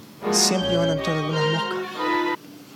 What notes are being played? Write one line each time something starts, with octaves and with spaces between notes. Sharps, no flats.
F3 G3 G#3 A#3 F4 F#4
A#1 C#4 G6
G4 D#5 C#6
G#3 A#4 C5 A#5 F6 G6
F#4
D#4 F4 A4 B4 A5 B5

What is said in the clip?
siempre van a entrar algunas moscas.